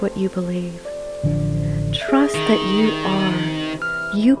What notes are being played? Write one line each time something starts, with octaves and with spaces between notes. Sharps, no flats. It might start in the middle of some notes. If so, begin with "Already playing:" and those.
A1 D3 F3 D4
G#4
D#3
F6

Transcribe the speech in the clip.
what you believe. Trust that you are, you